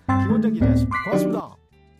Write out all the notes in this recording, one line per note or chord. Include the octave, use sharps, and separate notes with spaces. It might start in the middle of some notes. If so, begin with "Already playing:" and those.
G2 C4 G5 C6 E6 A6
D#3 G#3 A3
C#2 F#2 A2 B3 C4 D5
C6 D6 F#6 B6 C7
D#3 F#3 D4 D#4 G4 D5